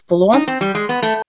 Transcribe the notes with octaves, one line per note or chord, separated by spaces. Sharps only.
D#4
C4
G3
G#3
B3
A3